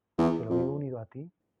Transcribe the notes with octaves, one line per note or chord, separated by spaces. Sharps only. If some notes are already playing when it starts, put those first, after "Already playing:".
E2
F2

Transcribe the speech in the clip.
si lo vivo unido a ti,